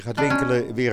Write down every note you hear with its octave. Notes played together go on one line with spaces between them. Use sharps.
B2 D4
C#4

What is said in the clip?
gaat winkelen weer